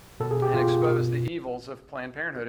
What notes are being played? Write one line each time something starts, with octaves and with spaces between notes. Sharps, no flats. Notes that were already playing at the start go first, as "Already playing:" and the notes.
B2 A4
G#4
G4
B2 F4
B2